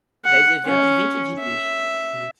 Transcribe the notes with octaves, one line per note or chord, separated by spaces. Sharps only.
F#5
C#4
E5